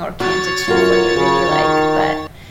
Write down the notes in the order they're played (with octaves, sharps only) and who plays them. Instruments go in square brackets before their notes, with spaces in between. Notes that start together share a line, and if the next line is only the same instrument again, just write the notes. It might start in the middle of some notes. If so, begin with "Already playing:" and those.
[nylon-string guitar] F#4 [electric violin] C#5 A6
[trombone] F#2 [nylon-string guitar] F4 F#4 A#4
[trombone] C#3
D#3